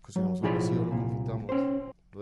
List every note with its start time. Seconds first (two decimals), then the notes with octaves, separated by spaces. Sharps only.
0.16 F#3
0.42 B1 A2 F3 G#4 D5 B5
0.91 C2 A#2
1.49 C#4 C5